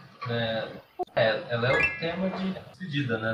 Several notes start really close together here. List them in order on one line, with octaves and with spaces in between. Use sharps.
C7 G#6 B6 D7 E7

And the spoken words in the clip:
né, é, ela é o tema de despedida, né?